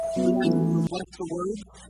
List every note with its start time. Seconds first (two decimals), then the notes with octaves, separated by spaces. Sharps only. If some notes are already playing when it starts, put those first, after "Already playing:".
Already playing: E5
0.16 F#3 B3
0.45 E3 A3